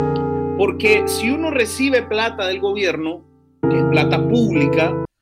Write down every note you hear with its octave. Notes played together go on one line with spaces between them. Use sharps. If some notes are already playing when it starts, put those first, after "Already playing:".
Already playing: F2 D3 G#4 A#4
G4 A4
F2 C#3 E3 G#4 A#4
A4 B4